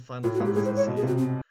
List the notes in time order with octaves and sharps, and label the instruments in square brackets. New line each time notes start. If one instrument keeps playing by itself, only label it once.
[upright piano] A2 [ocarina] F4
[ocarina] F#4
[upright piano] G#2
[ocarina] G4
[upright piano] A2 [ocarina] G#4
[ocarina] C5
C#5
[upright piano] B2
[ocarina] G#4
[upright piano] C3 [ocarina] F#4
[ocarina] C4